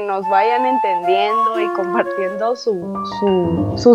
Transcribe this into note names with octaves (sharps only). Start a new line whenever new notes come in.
A5
F5
C#6
F4
C#5
G3
D6
A#5
F7
F2
G#1
C2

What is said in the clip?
nos vayan entendiendo y compartiendo su, su, su